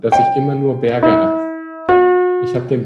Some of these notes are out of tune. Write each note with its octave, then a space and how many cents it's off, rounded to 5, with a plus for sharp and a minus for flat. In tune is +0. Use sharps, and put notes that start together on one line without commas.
G5 +15
E4 -35
F#4 -40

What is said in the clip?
dass ich immer nur Berge habe. Ich habe den